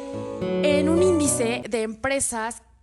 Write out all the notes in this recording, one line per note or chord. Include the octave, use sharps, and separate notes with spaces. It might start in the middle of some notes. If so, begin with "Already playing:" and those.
Already playing: C#4 B4
A2
F#3
F#2
D4 D5
B2